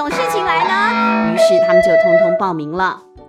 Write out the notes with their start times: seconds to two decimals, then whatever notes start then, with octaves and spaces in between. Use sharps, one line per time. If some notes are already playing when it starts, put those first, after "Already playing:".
0.12 E3
0.61 A3 A#5
1.37 E5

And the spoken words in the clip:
种事情来呢，于是他们就通通报名了。